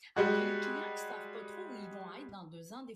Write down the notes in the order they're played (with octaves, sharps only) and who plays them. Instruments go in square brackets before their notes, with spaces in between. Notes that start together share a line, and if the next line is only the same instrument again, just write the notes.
[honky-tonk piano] G3 G#3 F#4